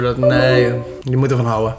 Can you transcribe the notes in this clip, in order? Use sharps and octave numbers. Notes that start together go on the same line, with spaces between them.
D5
D4
C5
F#4